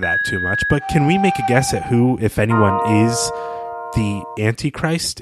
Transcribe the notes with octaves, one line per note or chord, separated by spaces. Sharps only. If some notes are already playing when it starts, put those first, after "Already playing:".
G#6
G5
F4 A#4 D#5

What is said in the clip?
that too much, but can we make a guess at who, if anyone, is the Antichrist